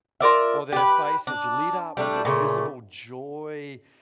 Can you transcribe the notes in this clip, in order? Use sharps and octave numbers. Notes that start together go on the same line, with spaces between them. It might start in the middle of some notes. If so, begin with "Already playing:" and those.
F4 A#4 D5 E5
G4 B4
D4
G3 A3 D4
A#2 C#3 A3